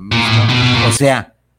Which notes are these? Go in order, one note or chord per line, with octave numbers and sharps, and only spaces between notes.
A#2
A2
B2
B2
A#2